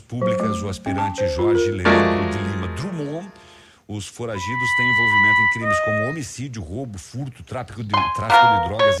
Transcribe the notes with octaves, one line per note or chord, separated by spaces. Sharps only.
F#3
A3
C#4
A5
C5
F4
A#4
F3 G#3 A3 F#4 A#4 D5
B5
B5
D#5
G#5 C6
A#3 B3 A#4
C#5